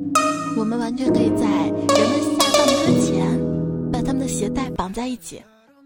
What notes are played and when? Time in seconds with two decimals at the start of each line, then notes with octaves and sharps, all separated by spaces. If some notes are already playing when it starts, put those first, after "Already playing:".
Already playing: A1 G2 E3
0.15 D#5
1.06 A#1 G#2 F3 A#3 D#4
1.89 C#5
1.95 D5
2.40 C#5
2.54 D5
2.68 C#5
2.85 E2 B2 G3 B3 D#4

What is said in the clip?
我们完全可以在人们下葬之前，把他们的鞋带绑在一起，